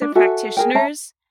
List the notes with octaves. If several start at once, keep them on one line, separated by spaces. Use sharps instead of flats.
D4
F#4 A4 E5 G#5
G#4 A#4 G5
C#4 E5 A5 A#5